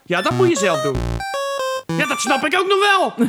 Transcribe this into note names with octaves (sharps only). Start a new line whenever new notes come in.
A6
B2
C#5
D#5
A#1
G5
C#5
C5
E3
D6
G5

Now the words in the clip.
Ja, dat moet je zelf doen. Ja, dat snap ik ook nog wel.